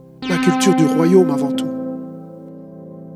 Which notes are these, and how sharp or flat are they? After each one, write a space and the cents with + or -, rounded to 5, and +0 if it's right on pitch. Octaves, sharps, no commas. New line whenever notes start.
C4 -15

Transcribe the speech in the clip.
la culture du royaume avant tout.